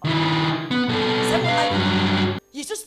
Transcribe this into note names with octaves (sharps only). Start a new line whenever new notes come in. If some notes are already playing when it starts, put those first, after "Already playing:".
D#3 E4
B3
B2 A4
B4 F5
G2 F#3